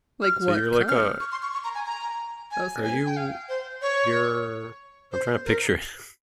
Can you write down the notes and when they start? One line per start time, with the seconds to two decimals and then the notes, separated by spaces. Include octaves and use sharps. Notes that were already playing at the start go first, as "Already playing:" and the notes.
0.22 F6
0.55 G6
0.88 F6
1.20 C#6
1.32 C6
1.43 C#6
1.53 C#6
1.64 A#5
1.75 G#5
1.86 A#5
2.51 G#5
2.84 G#5
3.06 G5
3.17 F5
3.49 C5
3.82 C#5
5.12 C5
5.45 A#4